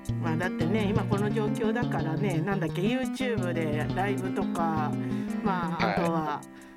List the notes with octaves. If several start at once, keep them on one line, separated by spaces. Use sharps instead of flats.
A#2
A#3
A#3
A#2
F#3
A#2
C#3
A3
C4
A3
C#3
C#3
D#3
D#3
D#3
D#3
B3
B3
G#3
B2
G#3
B2
B2
C4
C4
G#3
G#3
B2
C4
G#3
A#3
F3
F3
F3
F3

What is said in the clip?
まあ、だってね今この状況だからねなんだっけ YouTube でライブとか まああとは